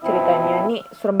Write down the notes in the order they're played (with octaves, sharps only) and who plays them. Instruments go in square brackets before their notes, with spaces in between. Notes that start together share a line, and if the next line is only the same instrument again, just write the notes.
[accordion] B2 F3 C4 E4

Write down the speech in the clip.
ceritanya. Nih serem